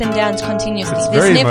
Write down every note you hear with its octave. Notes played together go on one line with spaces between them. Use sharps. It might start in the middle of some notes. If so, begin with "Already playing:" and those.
A2 G#3 C#4 D5
E5
A5
F#5
A2 G#3 C#4 G#5
A2 E3 G#3 C#4
A2 E3 G#3 C#4 F#5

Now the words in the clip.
and downs continuously It's there's very never